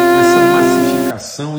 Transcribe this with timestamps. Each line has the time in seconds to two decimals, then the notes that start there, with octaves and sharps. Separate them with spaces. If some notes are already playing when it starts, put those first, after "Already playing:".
Already playing: C3 C#4 F4
0.12 C3
0.35 G3
0.58 C3
0.81 C#4